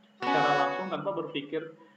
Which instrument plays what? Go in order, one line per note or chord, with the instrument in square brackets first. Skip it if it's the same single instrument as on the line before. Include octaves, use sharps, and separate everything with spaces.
[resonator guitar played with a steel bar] B3 C#4 [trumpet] F#4